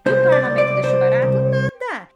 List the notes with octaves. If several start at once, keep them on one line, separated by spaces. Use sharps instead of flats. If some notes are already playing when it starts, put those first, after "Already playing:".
C2 C5
D5
C2
D5
C2 C5
C2